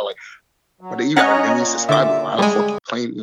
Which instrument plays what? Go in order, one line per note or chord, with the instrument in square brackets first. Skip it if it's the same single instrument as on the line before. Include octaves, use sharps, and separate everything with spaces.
[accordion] F#3
[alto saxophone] C#4 [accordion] C#5 D#5 A#5 [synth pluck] F#5 F6 F#6
[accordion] A#2
[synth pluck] D3 D6 [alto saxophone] E5
[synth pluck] G3 G#3 [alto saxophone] G#4